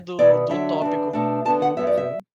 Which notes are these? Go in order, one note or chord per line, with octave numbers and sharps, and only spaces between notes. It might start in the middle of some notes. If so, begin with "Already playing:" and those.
B2 B3 E4 D5
D3 F#3 D4 E5
E2 E3 D4
B2 A3 D4
D3 B3 D4 A5
F#5
F#2 F#3 B3 E5
D5
E5